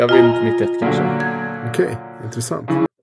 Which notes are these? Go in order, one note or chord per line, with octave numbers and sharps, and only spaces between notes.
F4 D#5 G#5 A#5
A#2 D3 F#3
G#6
C#3 E3